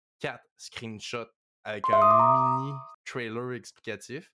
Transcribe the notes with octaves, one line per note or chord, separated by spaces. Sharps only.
C6
E5
D#6
D6
A#5